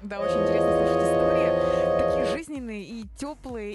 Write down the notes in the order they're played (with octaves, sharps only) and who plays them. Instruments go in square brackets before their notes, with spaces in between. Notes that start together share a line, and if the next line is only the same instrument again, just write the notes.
[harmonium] E2 F3 C#5 D#5